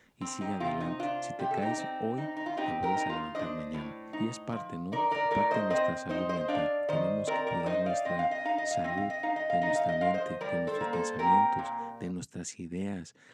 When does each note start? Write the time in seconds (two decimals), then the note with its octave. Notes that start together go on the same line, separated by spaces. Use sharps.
0.21 C4
0.41 D#4 G4
0.60 C3 F4
0.81 D#4
0.99 D4 F4
1.39 C3 G4
1.51 A4
1.62 D#4 G4
1.78 C4
2.18 D#4
2.37 D#4
2.46 F4
2.57 C4 D#4 G4
2.83 G4 A#4
2.96 D#4
3.09 F4
3.35 D4 C5 D#5
3.74 A2
4.13 D#4
4.52 F3
4.92 D#4 A#4 D5
5.11 A#4 D5
5.31 A2 A#4 D5
5.51 C5 D#5
5.70 C4 C5 D#5
6.09 D#4 C5 D#5
6.29 C5 D#5
6.48 D4 D5 F5
6.89 D#3 C5 D#5
7.27 C4 A#4 D5
7.46 A#4 D5
7.66 D#4 C5 D#5
7.86 D5 F5
8.05 C4 D#5
8.19 F5
8.31 D#5
8.45 D#4 F5
8.58 D#5
8.71 F5
8.84 C4 D#5
8.97 F5
9.10 D#5
9.23 D#4 F5
9.36 D#5
9.50 F5
9.61 D#4 D#5
9.76 F5
9.88 D#5
10.01 F3 F5
10.14 C5 D#5
10.41 G3 A#4 D5
10.67 A4 C5
10.80 A#3
10.93 A4 C5
11.19 C4 G4 A#4
11.59 A#2